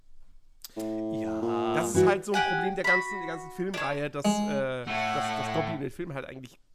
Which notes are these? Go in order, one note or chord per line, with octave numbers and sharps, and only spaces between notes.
A2
A#2
E3 E4 F#4
G4 F#5 G#5
F#4 B5
D4 C#5
G#3
A2 A3 F#5